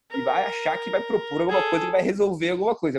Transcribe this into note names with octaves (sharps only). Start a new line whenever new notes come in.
A#4
G#4 A4